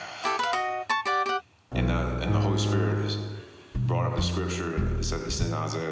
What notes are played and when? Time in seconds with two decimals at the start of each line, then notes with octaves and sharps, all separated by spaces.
0.24 E4 G4 A4
0.39 B4 F5
0.53 F#4 D#5
0.89 A5 C#6
1.05 G4 D5 F#5
1.26 G4 F#5
1.71 B1
2.23 G#2
3.75 G2 B2
4.18 F2
4.77 D#1 B3
5.25 G1 C#2
5.39 A2 C4